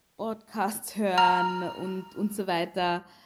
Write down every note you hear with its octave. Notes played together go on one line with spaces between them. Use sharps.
A#5 F6